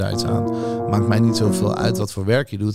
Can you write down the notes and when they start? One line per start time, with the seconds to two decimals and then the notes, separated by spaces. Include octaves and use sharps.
0.12 A#2
0.29 A#3
0.45 E4
0.63 A#3
0.79 A#2
0.96 A#2
1.13 A#3
1.29 E4
1.45 F#3
1.62 F#3
1.80 F#3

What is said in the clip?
daar iets aan. Maakt mij niet zoveel uit wat voor werk je doet.